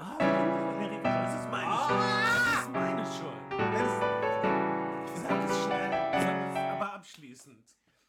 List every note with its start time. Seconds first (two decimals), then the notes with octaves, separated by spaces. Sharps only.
0.20 C#3 E3 G3 C#5 E5
1.04 B2 G3 E5 G5
1.89 B2 G3 G4 B4
2.74 C#3 F#3 E4 G4
3.51 G4
3.59 A2 G3 F#4 A4
3.72 A4
3.80 G4 B4
4.01 B4 D5
4.22 A4 C#5
4.43 C#3 E3 G3 F#4 A4
5.28 C#3 E3 G3 E4 G4
5.49 G4 B4
5.71 D5 F#5
5.92 E5 G5
6.13 C#3 F#3 D5 F#5
6.55 E5 G5